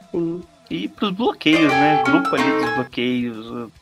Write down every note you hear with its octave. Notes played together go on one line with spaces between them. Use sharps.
C5 D5 D#5 D6
G4 A4 G#5
C#4
E6
A3 C4 D#4
G#5 E6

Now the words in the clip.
Sim. E pros bloqueios, né? Grupo ali dos bloqueios.